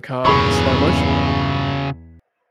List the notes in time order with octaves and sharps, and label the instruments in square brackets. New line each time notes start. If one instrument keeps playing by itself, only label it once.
[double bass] E2 [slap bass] G2 A#2 [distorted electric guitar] C#3 F#3 [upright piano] G#4 B5 C#6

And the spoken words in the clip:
car in slow motion.